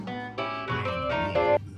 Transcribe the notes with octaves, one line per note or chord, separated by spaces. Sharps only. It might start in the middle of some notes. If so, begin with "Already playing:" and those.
B3
C#4 E4 G4
B2 F#3 G#4
C4 D5
F3 A3 D#4 A#5
G#3 C4 D4 F4